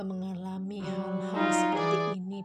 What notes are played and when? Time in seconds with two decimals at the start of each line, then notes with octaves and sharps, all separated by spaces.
0.80 F#3 G3
1.34 D#4 F4
1.75 E3 G#4 D5